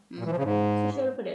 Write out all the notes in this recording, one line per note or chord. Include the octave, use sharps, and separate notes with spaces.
A#2
E3
F3
C#3
G#2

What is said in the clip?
Mm. Så kör du på det.